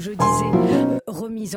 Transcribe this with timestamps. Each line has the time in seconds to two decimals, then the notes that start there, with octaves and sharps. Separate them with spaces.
0.19 E1 G#5 C6
0.53 F3 F#3 A#3 E4
0.70 B2 C#4 D#4